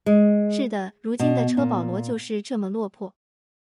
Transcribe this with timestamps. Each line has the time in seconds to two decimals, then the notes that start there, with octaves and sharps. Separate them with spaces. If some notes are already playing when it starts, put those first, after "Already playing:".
0.06 G#3
1.19 B2
1.57 A#2